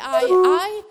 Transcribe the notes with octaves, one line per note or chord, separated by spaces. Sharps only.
E5
B4
F#4